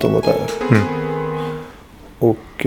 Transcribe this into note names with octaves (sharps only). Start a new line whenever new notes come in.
F#4 E5
A4 A#4 G#5
B3 C4 G#4
D#3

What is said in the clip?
de var där. Mm. Och